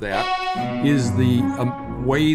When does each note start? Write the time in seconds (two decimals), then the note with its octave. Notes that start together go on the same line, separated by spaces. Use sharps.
0.12 F#4
0.57 B2
1.01 G2
1.37 C#4
1.84 A#1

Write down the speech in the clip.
that is the um, way